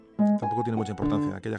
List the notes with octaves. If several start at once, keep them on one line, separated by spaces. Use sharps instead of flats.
G#3
G#5
F#5
D3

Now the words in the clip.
tampoco tiene mucha importancia. Aquella